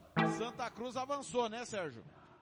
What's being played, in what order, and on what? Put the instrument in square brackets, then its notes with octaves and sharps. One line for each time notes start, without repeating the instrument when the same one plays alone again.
[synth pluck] E3 A3 G4 G#5